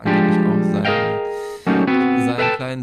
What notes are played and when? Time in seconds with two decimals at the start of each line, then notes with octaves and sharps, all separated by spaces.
0.05 F3 G3 G#3 D4 G4
0.85 G#4 A#4 C#5 D#5 F5 G5
1.67 F#3 G3 A3 A#3 C#4 D#4
1.87 B3 C4 F#4
2.38 A4 B4 E5 F5 G5 A5